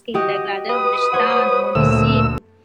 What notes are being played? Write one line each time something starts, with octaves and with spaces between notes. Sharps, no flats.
F#4 G4 D#5
B4 D#6
C5 C#5 F#5
D2 A#2 A3 E6